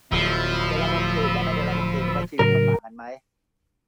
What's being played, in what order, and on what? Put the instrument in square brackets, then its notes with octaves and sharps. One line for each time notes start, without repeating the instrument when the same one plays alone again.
[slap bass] D1 [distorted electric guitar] F3 [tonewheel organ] B5 E6
[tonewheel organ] A2 C#3 F#3 [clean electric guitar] A#4